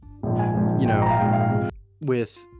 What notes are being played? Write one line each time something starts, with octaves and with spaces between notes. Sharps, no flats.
A#1 G#2 F3
G#5
A#1 G#2 F3
A#1 G#2 F3 G5
A#5
F5
A#1 G#2 F3 G5
F5
C3 F3 G#3